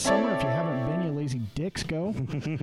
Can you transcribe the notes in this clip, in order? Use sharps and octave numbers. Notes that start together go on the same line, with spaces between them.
C4 E4 A4 C#5 D5